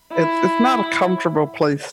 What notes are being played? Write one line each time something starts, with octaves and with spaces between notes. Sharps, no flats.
E4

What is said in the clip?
it's, it's not a comfortable place